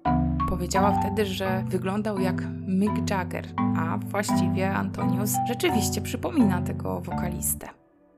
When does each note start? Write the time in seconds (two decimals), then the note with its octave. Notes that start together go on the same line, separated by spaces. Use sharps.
0.05 D2 C#3 E3 B3 B5
0.40 C#6
0.75 G2 F#3 B3 B5
0.83 A5
0.91 G5
0.97 A5
1.46 B2 A3
2.17 G2 E3 B3
2.87 F#2 E3 B3 B5
3.58 A2 G3 B3
4.29 G2 E3 G3 B3
4.99 B2 G3 B3
5.34 G5
5.69 F#2 D3 G3 B3 F#5
6.40 F#2 C#3 E3 G3 B3
7.11 D2 D3 A3